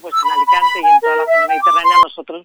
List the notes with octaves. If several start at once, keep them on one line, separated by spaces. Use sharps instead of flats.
E6
B5
B5
B5
G#5
A#4
E5
G5
D6
C6